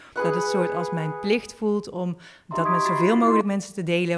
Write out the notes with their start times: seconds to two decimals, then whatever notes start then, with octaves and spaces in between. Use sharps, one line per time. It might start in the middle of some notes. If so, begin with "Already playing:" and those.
0.16 G#4 B4 F#5
2.51 D#4 G4 D#5 E5 A#5 C6
2.64 C6 C#6 D#6 G#6 B6 D7
2.85 F#4 B5 A6 B6 C7
3.00 F4
3.14 E4
3.26 A#3 E4 F#4 D#5 C6 C7